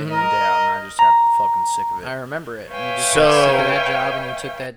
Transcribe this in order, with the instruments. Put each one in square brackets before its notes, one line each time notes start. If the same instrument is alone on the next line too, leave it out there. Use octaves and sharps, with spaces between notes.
[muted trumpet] A#4 [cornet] D#5
[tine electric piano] A#5
[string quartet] B4 C#5 E5 F5 G5 G#5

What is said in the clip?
in Mhm. and day out and I just got fucking sick of it. I remember it. You just got sick So- of that job, and you took that